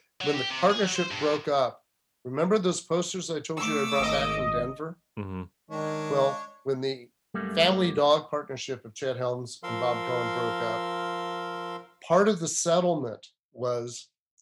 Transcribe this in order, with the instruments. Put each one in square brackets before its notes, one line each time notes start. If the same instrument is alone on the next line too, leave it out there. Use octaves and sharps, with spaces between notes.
[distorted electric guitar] F#3
G4
C3
G#4
F#3
C5
G2
[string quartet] A3 D6 E6
[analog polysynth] G#1 D#5
[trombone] D#3 [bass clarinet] G#3 [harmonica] D4 C#5
[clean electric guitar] F#2 G3 A3 A#3
[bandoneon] F3 A#4 F5 C6 E6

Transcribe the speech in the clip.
When the partnership broke up, remember those posters I told you I brought back from Denver? Mm-hmm. Well, when the family dog partnership of Chet Helms and Bob Cohen broke up, part of the settlement was